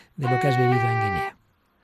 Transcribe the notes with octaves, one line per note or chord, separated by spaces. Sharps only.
F#4
G4